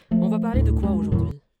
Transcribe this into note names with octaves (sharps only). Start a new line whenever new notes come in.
F3 A3
D2 A2
F#2 G#3
E2 A2 D#3 F#3